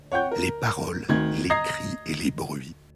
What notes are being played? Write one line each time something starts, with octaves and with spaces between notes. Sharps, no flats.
C#5 F#5 G5 G6
A#4
D2 D#3 G#6
D#5 A#5 D#6 G#6 A#6 C7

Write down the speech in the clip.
les paroles, les cris et les bruits